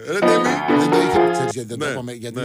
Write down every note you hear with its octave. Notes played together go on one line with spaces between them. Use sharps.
F3 B3 D#4
D2
D3 B3
D2 F#4 A#4
F3 F4 G#4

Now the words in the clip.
Ρε Ντέμι. Δεν το είχε, ξέρεις γιατί δεν το Ναι, είπαμε, γιατί ναι.